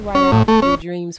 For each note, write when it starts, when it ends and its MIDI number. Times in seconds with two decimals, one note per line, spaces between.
0.15 0.31 61
0.32 0.43 45
0.48 0.60 57
0.62 0.75 61